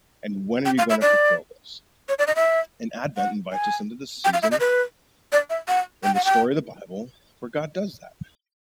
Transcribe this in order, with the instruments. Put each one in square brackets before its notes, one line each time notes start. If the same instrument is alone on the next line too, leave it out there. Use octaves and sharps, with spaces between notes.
[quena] G5
F5
E5
D5
C#5
D5
D#5
E5
F#5
G#5
G5
F5
E5
D#5
B4
D5
E5
F#5
G5
F#5
G5